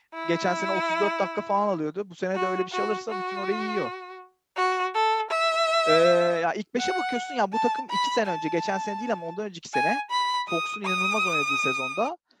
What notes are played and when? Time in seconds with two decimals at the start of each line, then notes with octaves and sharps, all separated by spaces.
0.14 E4
2.35 F#4
2.72 F#4
3.09 F#4
4.57 F#4
4.94 A4
5.30 E5
6.79 F#5
7.53 A5
7.90 B5
8.26 A5
9.74 G#5
10.10 B5
10.48 D#6
10.85 D#6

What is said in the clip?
geçen sene 34 dakika falan alıyordu. Bu sene de öyle bir şey alırsa bütün orayı yiyor. Ee, ya ilk beşe bakıyorsun ya bu takım iki sene önce geçen sene değil ama ondan önceki sene Fox'un inanılmaz oynadığı sezonda